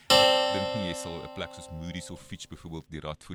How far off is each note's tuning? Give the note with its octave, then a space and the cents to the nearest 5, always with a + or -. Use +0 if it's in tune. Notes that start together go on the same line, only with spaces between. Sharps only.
C4 +0 A4 +0 D5 +0